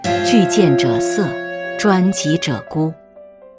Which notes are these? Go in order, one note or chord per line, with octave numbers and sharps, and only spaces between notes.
F3 F4 C#5 E5